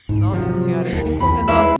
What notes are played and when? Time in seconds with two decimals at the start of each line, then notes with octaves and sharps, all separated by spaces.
0.09 G#2
0.32 C3 F3 F#3
0.93 D#2 D#3
1.20 E2 B5
1.48 E2 G#3 E4 B4 E5